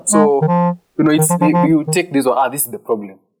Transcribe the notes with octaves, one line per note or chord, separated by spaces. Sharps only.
G#3
D#3
F3
D#3
F3
F3
F3
D#3